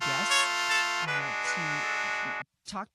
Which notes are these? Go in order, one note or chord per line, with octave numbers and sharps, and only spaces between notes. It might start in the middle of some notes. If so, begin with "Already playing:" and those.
Already playing: A3 F4
C#5
A4
G#3 D4 F#4 B4
B4
A4